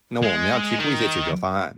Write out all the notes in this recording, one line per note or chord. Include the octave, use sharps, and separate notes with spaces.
G#3
D#3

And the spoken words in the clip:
那我们要提出一些解决方案。